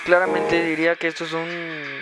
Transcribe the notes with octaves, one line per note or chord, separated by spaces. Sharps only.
D#2 G#2 G#3 A#4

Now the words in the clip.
Claramente diría que esto es un